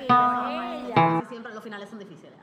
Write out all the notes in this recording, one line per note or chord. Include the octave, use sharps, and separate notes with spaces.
B3
E3